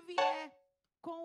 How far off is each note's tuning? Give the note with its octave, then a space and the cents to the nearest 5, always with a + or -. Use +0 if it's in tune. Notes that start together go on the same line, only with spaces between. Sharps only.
C#5 +0 F#5 +0 A5 +0